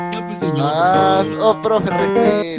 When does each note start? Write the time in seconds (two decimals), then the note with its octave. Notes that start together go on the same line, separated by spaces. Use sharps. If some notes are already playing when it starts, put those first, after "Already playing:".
Already playing: F3
0.41 D#3
0.94 D#3
1.91 F3
1.99 G3
2.15 A#3
2.25 G#3